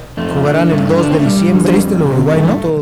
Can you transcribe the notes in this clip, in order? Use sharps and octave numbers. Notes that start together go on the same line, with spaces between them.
F2 A3
D3
G2 A3
D3 F4
D4
C4
A3
G2 G3
D3
F2
C3
G2 A3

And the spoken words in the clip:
Jugarán el 2 de diciembre. Triste lo Uruguay, ¿no?